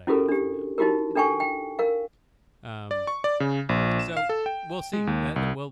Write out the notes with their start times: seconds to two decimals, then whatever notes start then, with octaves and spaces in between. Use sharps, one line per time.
0.07 C#4 E4 F#4 G4 A4 A#4
0.29 D4 G4
0.78 D#4 E4 F#4 G4 A#4
1.15 D4 A4 G5 G#5 C#6
1.40 G5
1.79 A#4 F5
2.91 D5
3.07 C#6
3.24 D5
3.40 C#3
3.69 A#1
3.99 E7
4.17 F5
4.29 A4
4.46 G5
4.93 G#3
5.07 D#2
5.36 C2